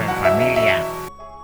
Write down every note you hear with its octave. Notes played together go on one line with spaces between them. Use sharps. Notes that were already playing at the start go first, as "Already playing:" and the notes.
Already playing: E2 B2 F#3
F#5
E5
E5
E5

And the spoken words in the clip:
en familia,